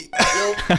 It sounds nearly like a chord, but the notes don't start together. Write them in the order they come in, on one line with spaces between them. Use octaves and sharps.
F#5 G#6 C6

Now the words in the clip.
Jo.